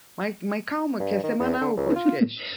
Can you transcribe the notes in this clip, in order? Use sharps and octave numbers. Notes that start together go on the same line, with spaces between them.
G2
D#3
E2
D3
C#2
F4